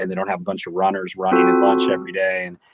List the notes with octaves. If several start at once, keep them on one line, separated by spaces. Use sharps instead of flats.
C4 F4 F#4 A4